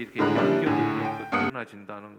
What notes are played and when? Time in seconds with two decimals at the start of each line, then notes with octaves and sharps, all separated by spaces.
0.19 A2 D3 G#3 A#4 B5 F#6
0.35 F3 G3 A#3 C#4 D4 E4
0.66 A#1 A2 D3 G#5
1.05 G5
1.32 G2 A#3 B3 D#6 F#6 C#7